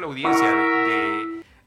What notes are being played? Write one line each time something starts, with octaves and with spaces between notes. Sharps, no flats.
E4 A#4 E5 F#5 C#6 E6